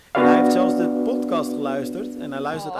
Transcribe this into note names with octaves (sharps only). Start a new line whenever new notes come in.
B3 D4 F#4 B4 D5 F5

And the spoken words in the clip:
En hij heeft Ja. zelfs de podcast geluisterd. En hij luistert Oh.